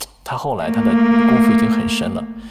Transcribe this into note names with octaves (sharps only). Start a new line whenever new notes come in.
A3 A#3